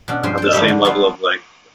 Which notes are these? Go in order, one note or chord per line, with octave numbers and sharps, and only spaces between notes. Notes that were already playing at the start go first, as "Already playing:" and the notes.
B2 C#4 D4 F#4
G2 F3 G#3 C5 G5 G#5
A4 G5
F3 G3 A3 D4 E4 G4
D3
A3 B3 F4 A4 C#5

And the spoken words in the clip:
Don't have the same level of like